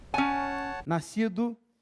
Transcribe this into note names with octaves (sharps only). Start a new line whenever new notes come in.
C#4 C#5 F#5 G#5 A5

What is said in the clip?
nascido